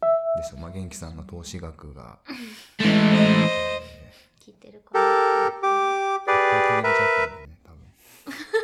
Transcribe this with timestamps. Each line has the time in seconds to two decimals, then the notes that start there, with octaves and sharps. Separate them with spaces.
0.03 E5
2.81 E3 G#3 A3
3.10 C5 D#5
4.94 G4 A4 A#4
5.63 G4 D6
6.27 G4 G#4 B4 D5
6.84 A#4 B4 E5